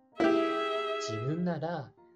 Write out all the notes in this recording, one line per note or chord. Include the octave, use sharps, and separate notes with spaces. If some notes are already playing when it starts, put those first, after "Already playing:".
E4 G4 G#4 E5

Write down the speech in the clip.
自分なら